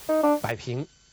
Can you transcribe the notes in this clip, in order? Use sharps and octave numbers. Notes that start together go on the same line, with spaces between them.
D#4
D4